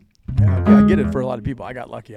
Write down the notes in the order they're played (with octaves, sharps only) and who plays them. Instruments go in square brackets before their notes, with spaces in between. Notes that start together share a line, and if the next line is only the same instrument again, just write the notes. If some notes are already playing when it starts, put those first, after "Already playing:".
[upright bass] C3
G#2
F#2
F2
[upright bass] F#2 [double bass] G#3
[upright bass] F2
F2
E2